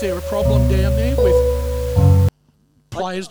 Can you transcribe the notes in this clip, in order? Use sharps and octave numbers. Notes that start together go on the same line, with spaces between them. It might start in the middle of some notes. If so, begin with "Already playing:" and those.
Already playing: D#2 C#5
C#2 B2
B4
F#2 C#3